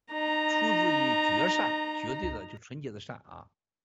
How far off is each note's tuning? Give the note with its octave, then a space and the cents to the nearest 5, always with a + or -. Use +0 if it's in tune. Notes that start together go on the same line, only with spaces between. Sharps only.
D#4 -25 A#5 +0